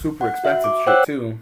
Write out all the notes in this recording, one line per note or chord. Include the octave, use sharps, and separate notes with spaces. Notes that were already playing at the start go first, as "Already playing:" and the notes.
F#5
F#4 E5
D6
C5 C#5 F#5 G5 E6 F#6